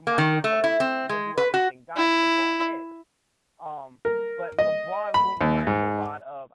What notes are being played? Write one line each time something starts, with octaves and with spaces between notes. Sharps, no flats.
A#3
D#3
A3
E4
C4
G#3
B4
F#4
E4
A#4
D#5
B5
D#2
G#2